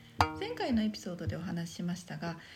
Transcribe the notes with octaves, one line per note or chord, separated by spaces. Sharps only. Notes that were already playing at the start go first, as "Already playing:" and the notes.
D#3 A#4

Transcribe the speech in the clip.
前回のエピソードでお話ししましたが